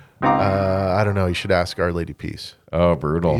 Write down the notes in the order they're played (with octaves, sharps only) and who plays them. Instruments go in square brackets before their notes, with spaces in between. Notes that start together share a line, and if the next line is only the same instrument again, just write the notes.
[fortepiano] C#2 C4 D#4 F5 A#5 D6